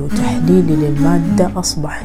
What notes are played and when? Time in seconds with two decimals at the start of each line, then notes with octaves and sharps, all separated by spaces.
0.10 G#3
0.17 B3
0.44 C#4
0.70 D#4
0.97 C#4
1.24 G#3